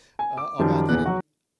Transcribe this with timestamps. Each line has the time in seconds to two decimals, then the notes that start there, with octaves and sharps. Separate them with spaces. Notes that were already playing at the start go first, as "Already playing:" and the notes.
0.19 G#5
0.37 D6
0.59 F#2 D#3 F3 G3
0.89 E2 A#2 E3 F#6
1.06 F#3 F#4